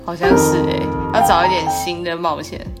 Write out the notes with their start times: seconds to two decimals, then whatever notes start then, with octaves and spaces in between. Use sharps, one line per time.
0.23 G4
0.30 F2 D#3 A#4
1.17 F5
1.21 G5
1.44 A#5
1.67 G5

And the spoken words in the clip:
好像是哎、要找一点新的冒险。